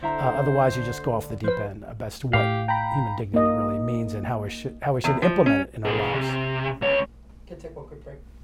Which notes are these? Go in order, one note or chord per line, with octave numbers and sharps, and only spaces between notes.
D3 E4 C5 E5 A#5
F3 B4 C5
A2 G4 F5
G5 A#5 B5
A#3 D#4 D#5
E2
F3
C#4
B2 G#4
C3
C#2 C#5